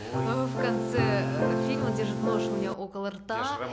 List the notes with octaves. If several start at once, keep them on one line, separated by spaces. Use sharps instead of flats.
C3
A3 F4 C5
C3
A3 F4 C5
C3
A3 F4 C5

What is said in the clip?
Ой. Э, в конце фильма держит нож у меня около рта.